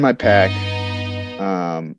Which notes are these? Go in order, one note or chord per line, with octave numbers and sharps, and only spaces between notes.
G2 B3 D#4 D#5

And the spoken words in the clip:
my pack. Um,